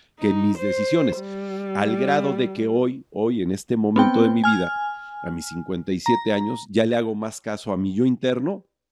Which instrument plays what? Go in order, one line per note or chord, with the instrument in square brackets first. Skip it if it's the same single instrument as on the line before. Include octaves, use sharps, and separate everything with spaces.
[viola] D#4
C5
G3
[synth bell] B3 C4 G5
G#5 F6
A#5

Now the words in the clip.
que mis decisiones, al grado de que hoy, hoy, en este momento de mi vida, a mis 57 años, ya le hago más caso a mi yo interno